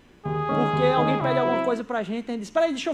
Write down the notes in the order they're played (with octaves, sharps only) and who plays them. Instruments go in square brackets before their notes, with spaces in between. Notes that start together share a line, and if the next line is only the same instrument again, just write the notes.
[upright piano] D#2 [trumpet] G#4
[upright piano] D#3 G#3 C#4
D#2
D#3 G#3 C#4
[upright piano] C#3 [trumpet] E4
[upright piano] F#3 C4